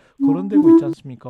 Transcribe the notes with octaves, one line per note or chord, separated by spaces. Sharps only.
C#4
D4
E4